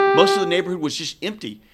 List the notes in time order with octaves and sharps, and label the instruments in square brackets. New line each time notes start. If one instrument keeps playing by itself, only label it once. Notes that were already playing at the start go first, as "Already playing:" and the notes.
Already playing: [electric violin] G4